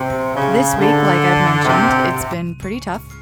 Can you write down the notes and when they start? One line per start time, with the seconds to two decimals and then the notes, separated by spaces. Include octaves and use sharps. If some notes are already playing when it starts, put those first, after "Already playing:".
Already playing: C3
0.35 C#3
0.78 D3
1.65 C3